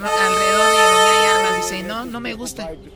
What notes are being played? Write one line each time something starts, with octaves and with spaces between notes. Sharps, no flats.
A4 D#5